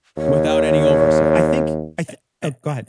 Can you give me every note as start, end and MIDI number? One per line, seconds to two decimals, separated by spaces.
0.17 1.85 39
0.17 1.68 73